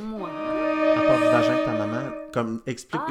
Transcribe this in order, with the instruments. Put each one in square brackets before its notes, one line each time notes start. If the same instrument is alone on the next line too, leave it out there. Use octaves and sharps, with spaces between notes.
[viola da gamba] D#4 [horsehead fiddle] D5 D#5